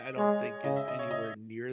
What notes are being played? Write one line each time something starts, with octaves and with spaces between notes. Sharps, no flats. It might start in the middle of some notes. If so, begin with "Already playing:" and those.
Already playing: D#5
G#3 C#5
C#3 D#5
E5
D#5
C#5
D#5